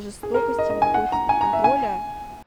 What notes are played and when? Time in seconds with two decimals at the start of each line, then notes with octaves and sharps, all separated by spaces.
0.23 G#4
0.34 A#4
0.59 D#5
0.70 D#5
0.82 G#5
0.94 F#5
1.12 A#5
1.29 G#5
1.41 A#5
1.53 E5
1.64 G#5